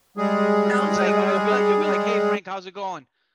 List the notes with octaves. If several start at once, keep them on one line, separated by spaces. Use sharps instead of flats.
G3 G#3 G#4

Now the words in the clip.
like, you'll be like, you'll be like, hey Frank, how's it going?